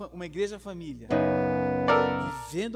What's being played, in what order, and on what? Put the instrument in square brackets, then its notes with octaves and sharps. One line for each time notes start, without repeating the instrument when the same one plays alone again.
[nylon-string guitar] F#2 C#3 D#4 [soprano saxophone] B3
[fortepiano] A4 A#4 D5